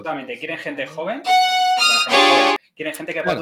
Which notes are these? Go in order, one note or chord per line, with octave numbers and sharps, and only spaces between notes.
F#5
D#6 F6
D4 F4 G4 G#4 C#5